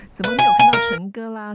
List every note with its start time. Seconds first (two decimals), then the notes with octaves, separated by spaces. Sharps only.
0.24 B4
0.39 G#5
0.59 G#5
0.73 A#4